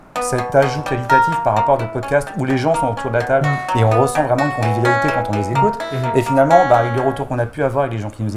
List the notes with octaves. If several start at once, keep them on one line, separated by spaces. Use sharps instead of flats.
B3
B2
B2
G3
A#4
A#3
A#3
E4
C#4
G3
G3
A#3
C#4
B2
F#4
F#3
B3
C#3
F#4
E3
C#4
E3
E3
A#3
E4
A#3
A#3
C#4
C#4
B2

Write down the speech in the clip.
cet ajout qualitatif par rapport de podcasts où les gens sont autour de la table Mm. et on ressent vraiment une convivialité quand on les écoute. Mhm. Et finalement, bah, avec les retours qu'on a pu avoir avec les gens qui nous